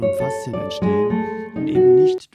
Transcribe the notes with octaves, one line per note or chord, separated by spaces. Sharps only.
C#5
A4
D5
G#3
A3
D#4
F#4